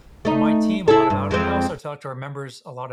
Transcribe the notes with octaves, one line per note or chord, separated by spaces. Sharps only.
A3 D#4
E4 G#4 A4
G2
F2 G#3 C4